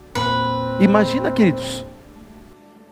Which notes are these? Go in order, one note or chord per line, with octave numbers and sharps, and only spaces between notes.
E1 A#2 C4 B4